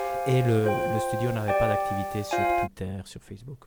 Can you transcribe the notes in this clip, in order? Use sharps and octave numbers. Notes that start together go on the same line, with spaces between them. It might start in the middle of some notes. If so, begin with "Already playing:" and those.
Already playing: G4 C5 F5 G#5
F4 C5 G5
G4 D5 G5
F4 C5 F5 G#5